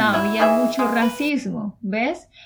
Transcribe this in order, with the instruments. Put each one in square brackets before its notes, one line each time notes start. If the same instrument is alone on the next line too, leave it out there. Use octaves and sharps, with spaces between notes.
[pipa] F#3 E4
D#3 E3 G#4 E5
G#3
B4